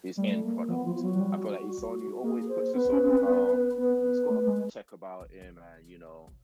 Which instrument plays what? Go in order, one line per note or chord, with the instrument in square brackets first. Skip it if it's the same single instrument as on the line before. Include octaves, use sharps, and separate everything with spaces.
[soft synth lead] G3 [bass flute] A3
[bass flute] A#3
[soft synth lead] F3 [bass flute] B3
[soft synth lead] F3 [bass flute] F4
[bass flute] F4
[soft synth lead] F#3 [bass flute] F#4
[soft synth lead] F#3
G3
[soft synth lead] A#3 [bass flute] G#4
[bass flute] C5
[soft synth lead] B3 [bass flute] B4
[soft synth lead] C#4
C4
B3
[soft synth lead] B3 [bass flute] B4
[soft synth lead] A3
G#3